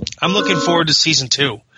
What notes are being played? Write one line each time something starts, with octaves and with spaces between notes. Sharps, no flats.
B4 C6 E6
C#4 D4 A#4 C#5 C#6 F#6
B3 C#5 C6 E6
B5